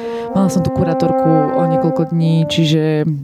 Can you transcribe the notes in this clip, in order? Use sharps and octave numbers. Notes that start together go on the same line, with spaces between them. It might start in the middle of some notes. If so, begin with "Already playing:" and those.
Already playing: A#3
C4
D4